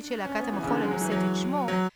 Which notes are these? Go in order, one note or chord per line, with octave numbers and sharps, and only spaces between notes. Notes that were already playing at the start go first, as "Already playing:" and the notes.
Already playing: D4
C#4
B3
E3
C#3
D3
G#3
F#3
E3
F#3
F#3